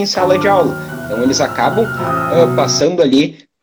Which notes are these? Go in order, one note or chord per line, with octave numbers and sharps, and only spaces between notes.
G#1 G2 D3 F3 A5
D6
F6
D#2 D#3 F#3
E2 C3 E3 F#6
F#6
F6
A#1 G#2 F3 F#6
F6
E6
C2 A#2 F#3 F6
F#6
F6
A1 A2 F3 E6
D#6
E6
C2 B2 F#3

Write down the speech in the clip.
em sala de aula. Então eles acabam uh, passando ali